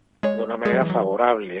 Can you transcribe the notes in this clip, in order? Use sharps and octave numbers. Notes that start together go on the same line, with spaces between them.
G#3 C#5
G#3 G#4
F#3
E3
F#3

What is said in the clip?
de una manera favorable.